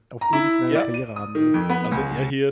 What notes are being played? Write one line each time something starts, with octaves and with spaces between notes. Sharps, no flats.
A#5
E4
D5
D#7
D#6
D#3
F2
B3
C#2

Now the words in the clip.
auf ewig in deiner ja. Karriere haben wirst. Also er hier,